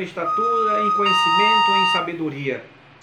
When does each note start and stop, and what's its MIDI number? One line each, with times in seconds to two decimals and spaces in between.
0.25 2.05 87
1.05 1.97 82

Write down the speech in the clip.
em estatura, em conhecimento, em sabedoria.